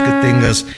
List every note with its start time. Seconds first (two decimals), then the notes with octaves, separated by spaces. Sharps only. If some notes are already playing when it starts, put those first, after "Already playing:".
Already playing: C#4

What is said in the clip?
que tengas